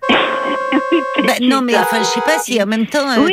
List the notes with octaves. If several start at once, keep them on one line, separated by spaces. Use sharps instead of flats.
C5 C#5
G#4 A#4 B4 F#5 G#5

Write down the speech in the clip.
Oui, Bah, non, mais enfin, je sais pas si en même temps, euh, Oui.